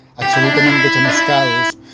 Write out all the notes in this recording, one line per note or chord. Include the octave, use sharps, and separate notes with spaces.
G4
E4
D4
D4
E4
D4
E4